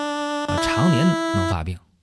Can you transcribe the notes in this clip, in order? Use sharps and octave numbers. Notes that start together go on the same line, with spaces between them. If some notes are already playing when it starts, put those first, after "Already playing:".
Already playing: D4
D4
E4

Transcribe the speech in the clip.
啊，常年能发病